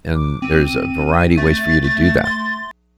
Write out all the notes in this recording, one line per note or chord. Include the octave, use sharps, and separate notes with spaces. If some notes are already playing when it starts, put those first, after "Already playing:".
D6
C4 D#7
A3 A6
A3
C6